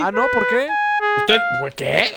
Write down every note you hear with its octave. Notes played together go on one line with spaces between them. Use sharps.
B4
G#5
G#4
F5